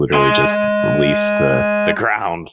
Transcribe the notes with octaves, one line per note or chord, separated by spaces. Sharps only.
G#3 C6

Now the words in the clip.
literally just lease the the ground